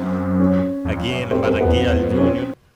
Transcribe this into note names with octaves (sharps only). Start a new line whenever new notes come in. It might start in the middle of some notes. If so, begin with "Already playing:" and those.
Already playing: F#2 C4
C#4
F2
F2
F#2
G2
G2 C4
F#2
C4
F#2
E2 B3
F2
E2
F2
F#2
C#4
F2 C4